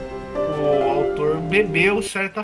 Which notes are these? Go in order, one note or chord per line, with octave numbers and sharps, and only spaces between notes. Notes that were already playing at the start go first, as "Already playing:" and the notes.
Already playing: C3 C4 C5
G3
C3 D4 D5
G3
D5
E5
G3 F4 F5
G3
D3
G3
G3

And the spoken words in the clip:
o autor bebeu certa